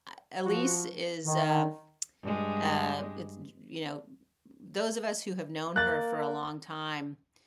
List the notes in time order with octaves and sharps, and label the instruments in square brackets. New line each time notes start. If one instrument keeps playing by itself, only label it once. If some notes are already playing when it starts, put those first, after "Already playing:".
[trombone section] F3 [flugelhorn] F#4
[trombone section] D#3
[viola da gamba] G2 G#3
[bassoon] A#3 [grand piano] F#6 A6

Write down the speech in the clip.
Elise is, uh, uh, it's you know, those of us who have known her for a long time,